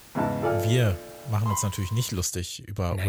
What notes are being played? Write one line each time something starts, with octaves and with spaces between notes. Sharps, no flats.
E2 G#2 C#3 E4 A5
B1 F3 A4 D5 G#5 F6
B5 C6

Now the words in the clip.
Wir machen uns natürlich nicht lustig über Nein.